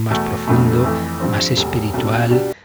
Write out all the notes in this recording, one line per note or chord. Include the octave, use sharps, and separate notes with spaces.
E2 B2 A3
F1 F2 D3 A3
F2 E3 A3
G2 F3 C4
E1 D2 C3
C2 B2 B3 D4 A4
B2 G3 D4 G4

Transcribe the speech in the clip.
más profundo, más espiritual,